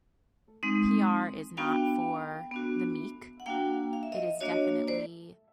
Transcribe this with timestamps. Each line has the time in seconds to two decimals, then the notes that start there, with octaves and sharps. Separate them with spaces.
0.63 G#3 C4 D#4
1.57 B3 D4 F#4 F5 G5
2.51 B3 D4 F#4
3.40 F#5
3.46 A#3 D4 F#4 F5 G5
3.93 F5
4.03 E5
4.12 D#5 F5
4.40 A#3 D4 F#4 C#5 D#5
4.88 C5 D5